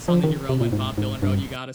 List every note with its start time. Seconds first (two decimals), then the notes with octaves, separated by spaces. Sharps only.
0.08 F3
0.24 D#3
0.49 C3
0.61 A#2
0.72 G#2
0.98 G#2
1.22 G2